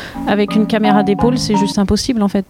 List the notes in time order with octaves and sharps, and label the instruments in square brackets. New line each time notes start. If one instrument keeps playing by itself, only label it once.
[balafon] F3 A#3 C#4
F3 A#3 C#4
D#3 G#3 C#4 F#5
D#3 G#3 C#4 G#5
F3 G#3 C#4 A#5